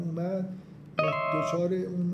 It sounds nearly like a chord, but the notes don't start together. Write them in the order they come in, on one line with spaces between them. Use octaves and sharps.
D#5 C#5 E5 C6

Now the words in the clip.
اومد دوچار اون